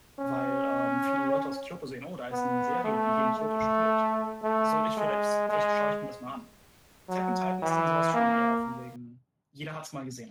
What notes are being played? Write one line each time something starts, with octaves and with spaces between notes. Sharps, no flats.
C#4
B3
A3
A3
A3
G#3
G#3
F#3
E3
A#3